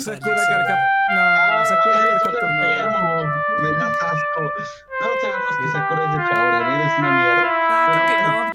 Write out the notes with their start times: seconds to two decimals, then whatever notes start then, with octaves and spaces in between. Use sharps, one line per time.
0.24 F5
0.66 G5
1.09 F5
1.51 E5
2.36 F5
2.79 E5
3.21 D5
4.90 C5
5.32 B4
5.74 G4
6.17 F4
6.59 E4
7.02 F4
7.44 E4